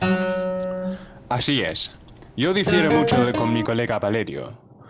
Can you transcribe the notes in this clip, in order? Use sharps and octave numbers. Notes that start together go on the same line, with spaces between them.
F#3
G#3
A#3
B3
D#4